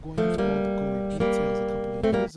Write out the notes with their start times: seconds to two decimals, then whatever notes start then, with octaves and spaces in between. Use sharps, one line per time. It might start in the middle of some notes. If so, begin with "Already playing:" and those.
0.18 F3 A3
0.38 G3 A#3
1.20 G3 A#3
2.03 A3 C4
2.13 G3 A#3